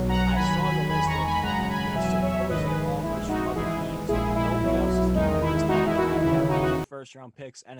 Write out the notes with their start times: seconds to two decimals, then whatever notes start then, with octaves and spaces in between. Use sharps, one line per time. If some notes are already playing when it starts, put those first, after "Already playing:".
Already playing: B1 B2 F#3
0.09 F#5 A#5
0.36 D#2 D#3 F#3 G#5 B5
0.62 G#5 B5
0.89 E2 D#3 G#3 G#5 B5
1.07 A#5 C#6
1.24 G#5 B5
1.42 G#1 F#2 C#3 G#3 F#5 A#5
1.69 G#5 B5
1.95 E2 B2 F#3 E5 G#5
2.22 C#5 E5
2.49 A#1 G#2 D#3 B4 D#5
2.66 G#4 B4
3.02 A#1 A#2 G#3 E4
3.28 D#4 F#4
3.55 G#1 G#2 E3 G#3 E4 G#4
4.08 A#1 A#2 G#3 E4 G#4
4.35 E4
4.62 B1 B2 F#3
5.15 E2 D#3 G#3 D#4
5.42 E4
5.68 E2 D#3 G#3 D#4 F#4
5.86 E4
5.98 F#4
6.04 E4
6.22 D#2 C#3 E3 E4
6.48 D#4 F#4
6.62 F#4